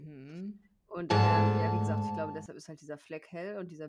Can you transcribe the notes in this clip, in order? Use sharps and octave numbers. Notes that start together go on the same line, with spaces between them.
D2 G#2 A5